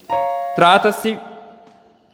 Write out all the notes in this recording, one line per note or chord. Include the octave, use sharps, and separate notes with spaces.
C#5 F5 A#5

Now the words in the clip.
trata-se,